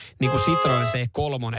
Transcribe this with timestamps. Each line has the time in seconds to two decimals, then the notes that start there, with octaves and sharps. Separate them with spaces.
0.24 G#4 C5
0.66 E5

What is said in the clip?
niin kuin Citroen C3,